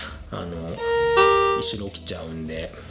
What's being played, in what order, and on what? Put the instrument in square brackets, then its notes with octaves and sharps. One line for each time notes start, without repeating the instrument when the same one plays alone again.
[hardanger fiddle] A#4
[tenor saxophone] G4